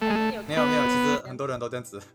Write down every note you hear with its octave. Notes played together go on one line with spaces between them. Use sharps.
A3
G#3
A3
B3